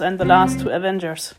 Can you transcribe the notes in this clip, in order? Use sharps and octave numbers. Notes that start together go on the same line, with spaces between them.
C#2 C#3 F#3 C4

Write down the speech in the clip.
and the last two Avengers?